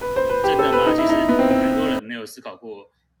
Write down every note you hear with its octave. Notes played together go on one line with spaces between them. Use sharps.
B4
C5
B4
G4
A4
B4
D#4
E4
D#4
B3
C4
C4